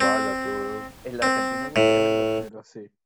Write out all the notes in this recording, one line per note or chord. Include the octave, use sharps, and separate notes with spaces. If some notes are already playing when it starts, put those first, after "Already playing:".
C4
C4
A2